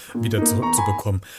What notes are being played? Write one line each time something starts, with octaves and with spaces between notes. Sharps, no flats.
A#2
A#3 D#4
E2 A#5 C#6
G#5 B5